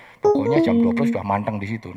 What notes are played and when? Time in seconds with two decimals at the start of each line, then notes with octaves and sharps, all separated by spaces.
0.25 G#4
0.35 C#4
0.46 A#4
0.56 E4
0.66 A#3